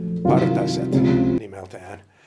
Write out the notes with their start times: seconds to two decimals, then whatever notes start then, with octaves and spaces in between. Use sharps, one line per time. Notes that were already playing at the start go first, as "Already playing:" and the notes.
Already playing: A#1 F#3 A3
0.25 C2 C3 D#3 F#3 F4
0.93 C#2 C3 F3